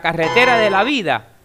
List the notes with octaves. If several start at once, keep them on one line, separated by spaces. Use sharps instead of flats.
C3 F3 G#4 A4 B4 C6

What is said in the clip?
carretera de la vida